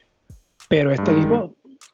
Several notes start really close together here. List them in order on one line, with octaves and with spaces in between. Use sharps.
G2 G#3 D#3